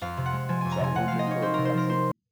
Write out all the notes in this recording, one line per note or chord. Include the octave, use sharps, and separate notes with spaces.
F2 F5
C3
F#5
G#3
F3 G#5
F2 G#5
A#5
C3 G#5
C3 F#5
F3 F5
D#5
D#4 C#5
C4 C5
C3 A#4
C5
F3 A#4
C5